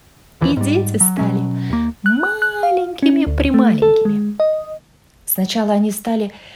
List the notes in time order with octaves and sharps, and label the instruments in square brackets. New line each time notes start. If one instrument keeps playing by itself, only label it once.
[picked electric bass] D#1 D#2 E3 F3
G#2 G3
F#3
B2 F#3 C#4
D#2 A#3
[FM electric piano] F#6
F#6
F5
C#4
D2
A3
A4
G#3
D#5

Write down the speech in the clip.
И дети стали маленькими-прималенькими. Сначала они стали